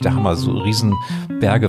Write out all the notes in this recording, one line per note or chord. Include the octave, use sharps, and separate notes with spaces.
C3
G4
C3
A#4
B2
B5
F3
C#4
C3